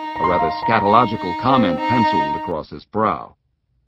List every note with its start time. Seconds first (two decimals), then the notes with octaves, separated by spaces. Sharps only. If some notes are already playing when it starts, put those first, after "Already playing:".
Already playing: D#4
0.16 A#5
0.24 C6
0.32 A#5
0.39 F5
0.62 A#5
0.86 D#4
1.18 D#4
1.48 C4
1.80 D#4